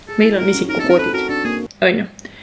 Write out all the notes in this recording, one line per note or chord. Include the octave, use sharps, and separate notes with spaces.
G#4 A4
E4
F#4 A#4
C#4
D#4 A#4
A4
C4
A#4
A4 B4
F#4 A#4
D4 A4
A#3 G#4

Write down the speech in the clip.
meil on isikukoodid, onju